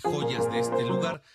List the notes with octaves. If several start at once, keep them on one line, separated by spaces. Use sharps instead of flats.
F3 G#4
A#2 A#4
A#2 A#4
A#3 A#4
A#3 C5
F#3